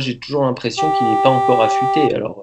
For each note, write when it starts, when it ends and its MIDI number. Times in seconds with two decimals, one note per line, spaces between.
0.78 2.06 67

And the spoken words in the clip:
j'ai toujours l'impression qu'il n'est pas encore affûté. Alors